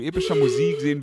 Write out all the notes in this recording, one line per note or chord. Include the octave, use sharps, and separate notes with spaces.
F#4
A4
G#4
F#4
G#4
A4